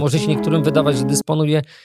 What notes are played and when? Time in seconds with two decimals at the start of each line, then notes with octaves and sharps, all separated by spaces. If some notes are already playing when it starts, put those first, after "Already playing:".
0.16 G#3
0.35 E4
0.54 C#4
0.74 C#3
0.93 G#3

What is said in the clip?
może się niektórym wydawać, że dysponuję